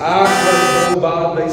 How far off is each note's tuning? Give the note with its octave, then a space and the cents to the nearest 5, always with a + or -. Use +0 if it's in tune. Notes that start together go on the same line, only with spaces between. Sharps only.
B3 +30 G4 +0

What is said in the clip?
águas roubadas